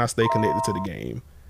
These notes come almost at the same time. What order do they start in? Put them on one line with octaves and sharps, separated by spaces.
C6 A#5 E5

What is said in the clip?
I stay connected to the game?